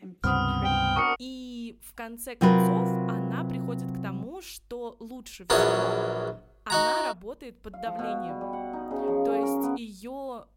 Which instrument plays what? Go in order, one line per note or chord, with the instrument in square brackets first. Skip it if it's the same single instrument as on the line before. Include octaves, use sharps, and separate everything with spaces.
[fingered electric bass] C#2 G2 C3 [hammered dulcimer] B3 C4 [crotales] D#6 F6
[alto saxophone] G5
[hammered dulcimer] D4 F#4 A#4 [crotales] C#6 D#6 C#7
[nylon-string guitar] C3 F#3 F4 A#4 B4
[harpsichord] A#1 E2 F#3 C#4 A5 D#6
D#4 F#4 A#5
[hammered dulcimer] F5
F3
B2
G3
G3
F#5
D#4
C#3
F3
C#4
A#4
B3